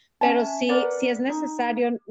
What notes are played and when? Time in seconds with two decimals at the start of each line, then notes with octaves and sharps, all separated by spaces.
0.21 C#4 E5 G#5 A5
0.69 A#4 B4 D5 F#5
1.29 D#4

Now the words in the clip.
pero sí, sí es necesario.